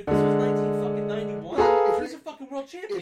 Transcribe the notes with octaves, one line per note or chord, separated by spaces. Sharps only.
D3 G#3
G#4 A4 B4 F5 A#5